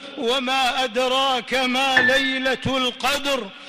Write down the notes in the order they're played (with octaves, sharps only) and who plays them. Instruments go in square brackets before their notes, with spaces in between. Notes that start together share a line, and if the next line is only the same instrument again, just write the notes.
[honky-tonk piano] A6